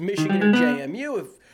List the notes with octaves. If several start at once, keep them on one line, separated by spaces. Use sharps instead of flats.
D#3
G3
G#3
B3